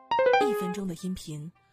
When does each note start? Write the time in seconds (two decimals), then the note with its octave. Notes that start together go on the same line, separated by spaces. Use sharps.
0.11 A#5
0.19 C5
0.26 B4
0.33 G5
0.41 G#4